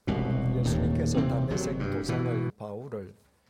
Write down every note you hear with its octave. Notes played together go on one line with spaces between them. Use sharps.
E1 C2 B2
D#1 D#2 A2
C3 E3 C4
F#1 C3 F#3
G2
B2 E3